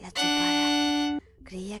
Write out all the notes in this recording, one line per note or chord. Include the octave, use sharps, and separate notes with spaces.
D4 F#5